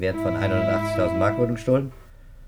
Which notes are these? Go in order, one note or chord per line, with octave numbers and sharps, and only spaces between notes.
G#2 E4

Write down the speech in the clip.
Wert von 180.000 Mark wurde gestohlen.